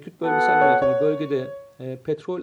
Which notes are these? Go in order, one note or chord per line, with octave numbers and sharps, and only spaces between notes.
B3 F#4 A4 F#5
C#5
C#5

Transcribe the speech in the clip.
Kürt bölgesel yönetimi bölgede e, petrol